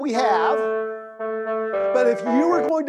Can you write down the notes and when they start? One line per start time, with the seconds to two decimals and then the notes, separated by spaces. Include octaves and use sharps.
0.15 A3
1.20 A3
1.46 A3
1.73 G3
2.25 E3
2.52 D3